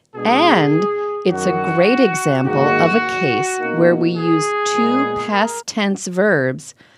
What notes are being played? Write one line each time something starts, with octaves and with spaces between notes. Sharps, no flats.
B2 G#3 D4 G#4
F#2 D#3 F#3 F#4
G#2 D#3 A#3 F#4
B2 A#3 D#4
G#4
A#2 G#3 B3
A#4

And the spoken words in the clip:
And it's a great example of a case where we use two past tense verbs